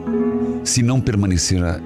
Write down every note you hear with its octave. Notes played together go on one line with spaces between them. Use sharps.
A#3
G#4
B3